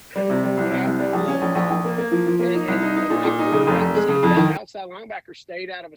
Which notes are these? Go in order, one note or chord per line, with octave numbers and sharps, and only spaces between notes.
G3
C3
G3
C2
C3
C2
G3
A#1
C#4
A#1
A#1
A#1
A#3
A#3
F3
F3
A#3
D#4
C2
D#4
D#4
A#2
A#2
D#4
C#3
F1
F1
G#3
C#3
F2
D#3